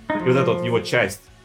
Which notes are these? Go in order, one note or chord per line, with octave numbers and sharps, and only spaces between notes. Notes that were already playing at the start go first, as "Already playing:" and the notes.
D#4
G#3
F3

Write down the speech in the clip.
и вот эта вот его часть,